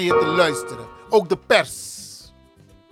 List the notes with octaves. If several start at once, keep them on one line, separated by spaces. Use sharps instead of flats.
F#4 A#4 C#6 D#6 F6